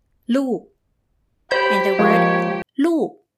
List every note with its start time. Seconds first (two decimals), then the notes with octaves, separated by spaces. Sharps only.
1.51 G4 C5 B5 G6
1.99 F3 G#3 A#3 C#5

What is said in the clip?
lu. And the word lu